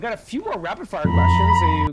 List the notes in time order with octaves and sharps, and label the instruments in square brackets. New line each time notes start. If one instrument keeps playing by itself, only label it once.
[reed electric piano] F2 [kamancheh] A#5 B5